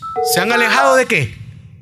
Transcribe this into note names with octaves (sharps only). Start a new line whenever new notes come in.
E6
A4 A#4 F#5
G4 B4 A5 D#6 F6 F#6
E5 F5 A#5 C6 D#6 F6